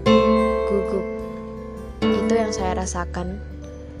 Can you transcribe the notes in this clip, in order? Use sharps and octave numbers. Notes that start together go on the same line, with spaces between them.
A3 C5
G2 A3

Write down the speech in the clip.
Gugup. Itu yang saya rasakan.